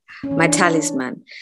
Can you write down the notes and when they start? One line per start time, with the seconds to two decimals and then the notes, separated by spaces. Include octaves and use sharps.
0.24 C#4
0.31 E3
0.39 D4